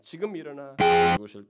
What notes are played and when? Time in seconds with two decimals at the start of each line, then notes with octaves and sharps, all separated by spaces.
0.80 F2 G#4 G5